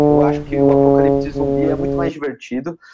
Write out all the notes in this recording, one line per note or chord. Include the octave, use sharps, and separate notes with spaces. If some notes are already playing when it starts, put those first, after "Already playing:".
Already playing: D3
C#3
C#3
C#3